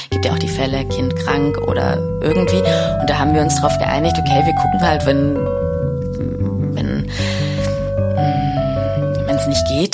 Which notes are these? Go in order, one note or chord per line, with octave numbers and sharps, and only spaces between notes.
F#2 G4
E3
G1
G1
F#2 B4
E3
G1 A#4
G1
F#2 B4
E3
G1
G1 A#4
B4
F#2 C#5
E3 E5
D5
G1
F#5
G1
E2 F#5
C#3
F#1 E5
F#1
E2 F#5
C#3
G5
F#1
F#5
F#1
E2 D5
C#3
C#5
F#1
B4
F#1 C#5
E2 B4
C#3
F#1
F#1
G2
D3
G1
G1
G2 C#5
D3
G1 C#5
G1
C#5
G2 D5
D3 F#5
G1
G1 E5
G2 C#5
D3
C#5
G1
E5
G1
E2 E5